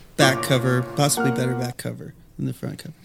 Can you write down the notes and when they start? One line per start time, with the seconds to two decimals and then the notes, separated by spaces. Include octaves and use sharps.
0.20 F#1 D2 A#2 C#5 D6 A#6
1.17 A#3 F#5 F6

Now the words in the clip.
back cover, possibly better back cover than the front cover.